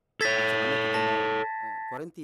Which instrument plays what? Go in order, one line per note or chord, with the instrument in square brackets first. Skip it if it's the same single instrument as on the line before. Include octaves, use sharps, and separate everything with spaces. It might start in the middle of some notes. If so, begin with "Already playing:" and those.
[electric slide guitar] A4 C#5 [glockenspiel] G#6 A6 B6
[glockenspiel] A5 A#6